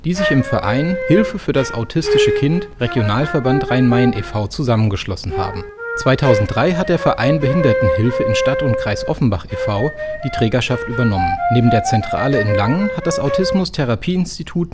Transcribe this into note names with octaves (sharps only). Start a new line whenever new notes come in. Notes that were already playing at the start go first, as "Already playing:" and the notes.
D#5
C#5
C5
A#4
G#4
G#4
F4
D#4
F4
G4
G#4
G4
F4
G4
A#4
G#4
A#4
C5
C#5
D#5
C#5
C#5
C5
C#5
C5
A#4
C5
C5
D#5
D#5
F5
A#4
A#4
G5
F5
F5
G5
F5
D#5
D#5
C5
A#4
C5
C#5
C#5
C5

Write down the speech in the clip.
die sich im Verein Hilfe für das autistische Kind Regionalverband Rhein-Main e.V. zusammengeschlossen haben. 2003 hat der Verein Behindertenhilfe in Stadt und Kreis Offenbach e.V. die Trägerschaft übernommen. Neben der Zentrale in Langen hat das Autismus-Therapieinstitut